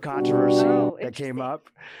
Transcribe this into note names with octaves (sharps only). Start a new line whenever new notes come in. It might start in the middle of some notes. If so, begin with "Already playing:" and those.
B2 G3 D4 F#4